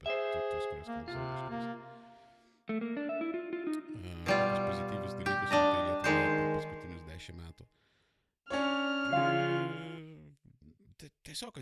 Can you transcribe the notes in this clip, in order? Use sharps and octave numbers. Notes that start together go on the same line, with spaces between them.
G#4 C5 E5
A#3
C3 F4
A#3
A3
A#3
D4
E5
E4
F4
F4
D#4
B2 G3 F4
G4
D4 D#5 A#5
D#3 G#3 C5
C#4 D4 C#5 F6
C#3 F4 G#4 F5